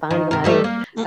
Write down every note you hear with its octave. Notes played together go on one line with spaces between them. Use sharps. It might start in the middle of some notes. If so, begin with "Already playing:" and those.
D#3
C3 A#4
D#3 G3 A3
A#3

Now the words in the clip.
kemarin mm -hmm.